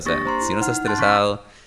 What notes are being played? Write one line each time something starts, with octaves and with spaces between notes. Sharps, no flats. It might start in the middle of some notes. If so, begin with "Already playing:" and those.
A#3 D4 G4 C#6 A6 A#6
C5 A#5 C6
E4
D#4 F#5 F6
A5 C6 F#6 A6
C#4 C#6 F#6 B6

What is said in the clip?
sea, si uno está estresado,